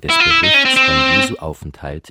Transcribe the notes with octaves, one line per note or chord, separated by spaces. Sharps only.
E4
F4
E4
D#4
C#4
C4
C4